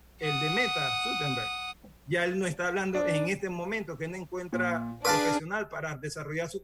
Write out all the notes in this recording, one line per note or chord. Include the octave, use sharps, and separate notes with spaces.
F#5 D#6
D4
A#2
D4 G#4 B4 F5 A5 D6